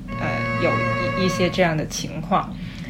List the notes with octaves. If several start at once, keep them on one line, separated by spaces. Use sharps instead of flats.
A#2 C#5